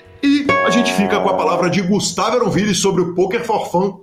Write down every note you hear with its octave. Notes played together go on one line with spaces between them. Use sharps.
F#2 C#5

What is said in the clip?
E a gente fica com a palavra de Gustavo Aronville sobre o Poker for Fun